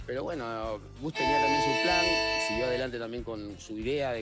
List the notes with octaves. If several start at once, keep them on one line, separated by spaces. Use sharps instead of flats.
E4 A4